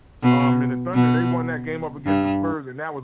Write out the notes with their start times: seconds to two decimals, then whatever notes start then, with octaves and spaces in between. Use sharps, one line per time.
0.22 B2
0.94 B2
2.05 G2